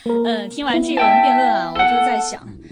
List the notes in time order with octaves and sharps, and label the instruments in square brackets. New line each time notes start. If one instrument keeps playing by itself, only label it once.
[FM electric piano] A#3 A#4
B3 E4
[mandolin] E5 G5 A5
A4 F#5